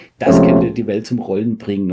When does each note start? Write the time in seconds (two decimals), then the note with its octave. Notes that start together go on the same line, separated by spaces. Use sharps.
0.26 C#2 C3 F3 A3 C#4